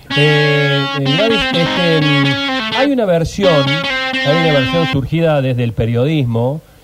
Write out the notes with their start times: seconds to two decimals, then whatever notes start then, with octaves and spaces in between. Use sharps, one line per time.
0.11 C#4
1.06 C4
1.18 C#4
1.30 C#4
1.42 C4
1.54 C4
1.66 D#4
1.77 C#4
2.02 C#4
2.25 C#4
2.49 C4
2.60 A3
2.72 A3
3.43 C#4
3.67 C#4
3.84 C#4
3.90 C4
4.14 C4